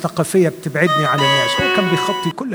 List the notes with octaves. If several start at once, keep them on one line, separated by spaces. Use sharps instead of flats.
D#5
C#5 B5
F#4
B5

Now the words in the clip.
ثقافية بتبعدني عن الناس هو كان بيخطي كل